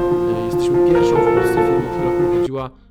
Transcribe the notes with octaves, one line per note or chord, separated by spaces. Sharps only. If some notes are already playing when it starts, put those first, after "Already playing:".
Already playing: A#2 F3 C5
F3
F3
F3
F3
A#2 A#4
F3 A4
A4
A#2 F#4
F3 A4
F3
F3
F3